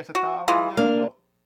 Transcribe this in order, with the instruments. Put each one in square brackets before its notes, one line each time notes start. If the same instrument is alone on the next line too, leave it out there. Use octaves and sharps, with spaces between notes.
[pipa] F#4
E3 G#3 F4
[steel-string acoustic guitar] A#3 D4 [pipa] F5